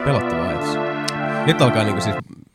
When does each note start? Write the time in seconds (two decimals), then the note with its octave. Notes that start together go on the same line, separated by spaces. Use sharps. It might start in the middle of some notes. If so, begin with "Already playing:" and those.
Already playing: B2 B3 F4 D5 E5
0.44 D3 A3 D4 F4 E5
1.12 G5
1.79 D3 F3 C4 F4 E5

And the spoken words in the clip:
Pelottava ajatus. Nyt alkaa niin kuin siis